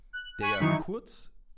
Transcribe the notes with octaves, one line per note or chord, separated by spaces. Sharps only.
F#6
G#5 C#6 F#6 B6
F#2 D#3 E3 D#4 E4 C#6